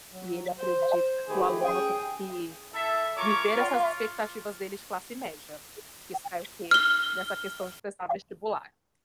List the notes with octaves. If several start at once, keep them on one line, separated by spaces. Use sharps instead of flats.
F#3
C5
D#3 A3 G4 G#4 B4
C#4 G#4 G5
E4 A4 E5
C#4 F4 A#4 C#5 C#6 D6
F4
F6 G7